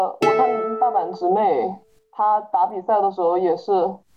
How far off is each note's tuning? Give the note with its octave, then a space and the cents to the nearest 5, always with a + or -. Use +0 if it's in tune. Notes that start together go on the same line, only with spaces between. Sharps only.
A4 +0 E5 +0